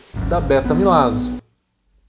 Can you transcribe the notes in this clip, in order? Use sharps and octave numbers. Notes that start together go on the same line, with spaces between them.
D1 G#1 F#2
A#1 B3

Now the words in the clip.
da beta-milase.